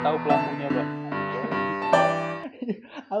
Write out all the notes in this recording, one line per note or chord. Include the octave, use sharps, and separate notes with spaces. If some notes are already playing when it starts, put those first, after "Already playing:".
Already playing: E2 B2
D3 E5 A5
D3
G2
G2
A5
E3 D5 G5